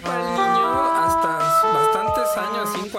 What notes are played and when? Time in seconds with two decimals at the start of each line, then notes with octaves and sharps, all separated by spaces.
0.03 F3
0.37 G4
0.64 E4
1.39 E5
1.63 A4
2.05 D#5
2.35 G#3